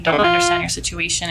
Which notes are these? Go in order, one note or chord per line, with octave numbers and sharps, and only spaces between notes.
E3
D3
G#3
F4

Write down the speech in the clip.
don't understand your situation